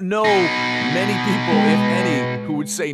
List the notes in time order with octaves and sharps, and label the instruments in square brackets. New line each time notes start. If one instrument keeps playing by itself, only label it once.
[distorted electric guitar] B2 D#4
[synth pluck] G#3 B4 G5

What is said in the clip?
know many people, if any, who would say